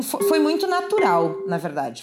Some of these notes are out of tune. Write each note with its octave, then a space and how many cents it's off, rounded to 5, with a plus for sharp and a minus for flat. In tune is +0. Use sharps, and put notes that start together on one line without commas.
G4 +40
G4 -5